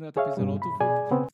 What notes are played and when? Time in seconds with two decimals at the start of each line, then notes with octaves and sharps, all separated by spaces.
0.17 G#4 C#5 E5 F5
0.37 G2 B2 G3
0.62 B5
0.80 B2 G#4 D5 G#5
1.11 C#3 B3 C4